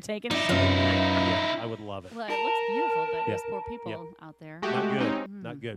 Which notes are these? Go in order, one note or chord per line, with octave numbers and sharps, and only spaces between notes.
D#4 E4 D5
F#2 F4 B4
A#4 A5
G#3 A3 F#4 G4
C4 C#4 D#4